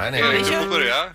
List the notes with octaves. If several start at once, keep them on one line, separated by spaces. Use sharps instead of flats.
A#3
G3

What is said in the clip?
Nej, nej, Erik, du får börja.